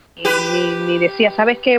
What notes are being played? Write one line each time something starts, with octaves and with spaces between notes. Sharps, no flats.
G4 B4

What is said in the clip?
ni, ni, ni decía, ¿sabes qué?